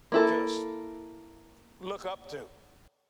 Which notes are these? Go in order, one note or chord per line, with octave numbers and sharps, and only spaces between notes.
A#3 E4 A4